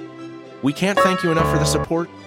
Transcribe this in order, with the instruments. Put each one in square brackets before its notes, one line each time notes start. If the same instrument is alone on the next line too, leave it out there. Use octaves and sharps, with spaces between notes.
[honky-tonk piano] C#5 [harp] E6 G#6 A#6
[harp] D2